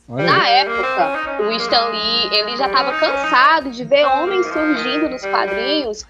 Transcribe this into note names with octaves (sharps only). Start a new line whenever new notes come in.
G3
G3
A#3
C4
C#4
D#4
C#4
G#3
G#3
A#3
G#3
G3
C#4
D#4
C#4
D#4
C4
A#3
D#3
F3
D#3
G3
G3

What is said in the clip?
Na época, o Stan Lee ele já estava cansado de ver homens surgindo nos quadrinhos